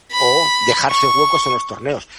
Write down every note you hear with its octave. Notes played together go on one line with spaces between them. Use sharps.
B5
C#6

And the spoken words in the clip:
o dejarse huecos en los torneos.